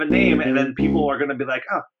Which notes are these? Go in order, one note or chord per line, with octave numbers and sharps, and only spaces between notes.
B1
C3
C#2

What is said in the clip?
a name. And then people are going to be like, oh,